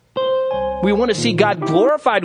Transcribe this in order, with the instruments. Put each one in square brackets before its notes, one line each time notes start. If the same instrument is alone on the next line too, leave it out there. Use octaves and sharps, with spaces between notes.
[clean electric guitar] C5
[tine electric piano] C2 C#5 G#5
A#2 D#3
D#4 E4 G4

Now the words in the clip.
We want to see God glorified.